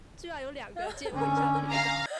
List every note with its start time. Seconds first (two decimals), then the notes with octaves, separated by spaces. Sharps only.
1.12 D3 C#4
1.68 F5 A#5